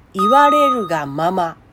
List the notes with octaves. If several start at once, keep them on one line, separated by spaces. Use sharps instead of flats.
D#6